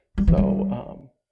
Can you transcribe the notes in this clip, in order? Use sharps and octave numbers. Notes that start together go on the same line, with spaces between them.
G3
E3
G3